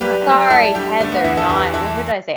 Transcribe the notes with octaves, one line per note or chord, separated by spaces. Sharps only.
G3 G4 B4
G3
G3 E4 A4
G3 D4 G4
D3 A3
B3
E2 B3 E4
E4 A4
E2 G4 B4
E2 E4 A4